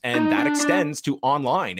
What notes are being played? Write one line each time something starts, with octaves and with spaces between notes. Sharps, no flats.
D#4
D4
D4